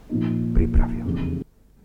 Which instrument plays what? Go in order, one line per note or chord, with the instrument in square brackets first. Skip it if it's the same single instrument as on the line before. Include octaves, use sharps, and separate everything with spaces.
[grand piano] A#2 F3 A#3 D#4
F1 E2 C#3 E3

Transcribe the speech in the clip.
pripravil